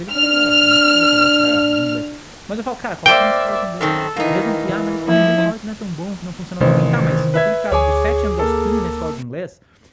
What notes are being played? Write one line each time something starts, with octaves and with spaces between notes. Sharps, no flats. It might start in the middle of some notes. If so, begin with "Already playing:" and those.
D4 F6
A#3 C5 D5 E5 G5
F#2 D#3 C4 A4
D#3 E3 A#3 D#4
E3
F3 E4
A1 C3 D#3 C5
B4 E5 G#6
D2 G#4 C#5 G#5 D6
A#3 A4